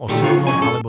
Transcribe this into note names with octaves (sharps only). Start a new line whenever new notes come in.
A#2 D#3 A3 G4
D#3 B3 F4 C#5
A2 F3
F2 G#2 E3 C#4 G#5
A4